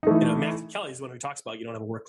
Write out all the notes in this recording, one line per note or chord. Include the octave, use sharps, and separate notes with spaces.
E3 A3 D#4 E4